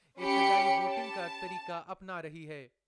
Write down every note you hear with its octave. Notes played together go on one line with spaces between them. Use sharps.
C#4 G4 B5 C#7
A5